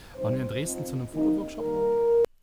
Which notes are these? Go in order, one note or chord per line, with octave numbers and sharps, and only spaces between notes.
C3 G3 D#4 C5
F3 C4 D#4
C3 D#3 A#3 D#4
D#3 G3 A#3 D#4 A#4